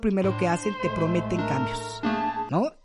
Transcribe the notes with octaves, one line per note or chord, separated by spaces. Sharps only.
A2 D4 C5
A1 G#3 A3
D4 A#4
A3 A#3 D4 G#4 A5